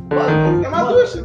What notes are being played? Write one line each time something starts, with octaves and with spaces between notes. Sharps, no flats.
D3
D#3
F3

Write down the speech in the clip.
O bagulho É ducha.